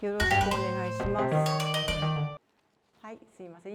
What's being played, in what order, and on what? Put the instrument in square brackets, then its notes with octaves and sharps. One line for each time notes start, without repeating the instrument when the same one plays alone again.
[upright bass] F2 [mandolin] F#4
[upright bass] G2 [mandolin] G4
[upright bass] G#2 [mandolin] B4
[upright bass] A2 [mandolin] C5
[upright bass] B2
A#2
C3
D#3
[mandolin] C#5
D5
D#5
[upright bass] D#3 [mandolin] D5
[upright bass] D3
D#3
D3